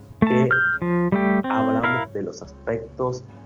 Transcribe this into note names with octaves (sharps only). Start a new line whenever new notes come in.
A3 A5
F6 G6
F3
G3 A3 G4
C4
E4 A#4 F5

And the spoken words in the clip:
que hablamos de los aspectos